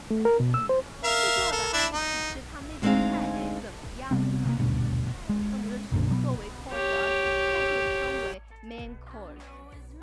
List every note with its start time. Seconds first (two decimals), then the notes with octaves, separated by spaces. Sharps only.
0.11 A3
0.25 A#4
0.40 B2
0.54 E6
0.69 C5
1.04 A#4 E5 F5
1.52 A4 A#4
1.73 D4 E4 E5
1.91 D#4
2.82 D2 G#3 C4 D#4 G#4 F5
4.11 C3 G3 B3 C4
4.45 C3 A3 A#3
4.59 D#1 D2 G2 B2
5.29 G#3
5.92 B1 F#2 A#2 D3
6.10 B2 F#3 A3 B3
6.72 G4 C#5